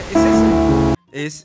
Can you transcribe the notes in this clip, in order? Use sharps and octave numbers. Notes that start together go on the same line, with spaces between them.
D2 E4
D2
D2
C#3